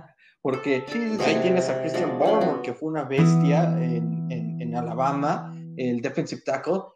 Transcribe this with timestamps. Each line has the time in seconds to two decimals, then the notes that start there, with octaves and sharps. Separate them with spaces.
0.54 A4
0.87 D4 A4
1.19 C3 G#3 F#4 G#4
1.94 F3 G#3 D4 F#4
2.25 F3 B5 C6
2.41 B3 F#4
3.17 E3 B3 E4 D#6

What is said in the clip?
Porque ahí tienes a Christian Barmore, que fue una bestia en, en, Alabama, el defensive tackle,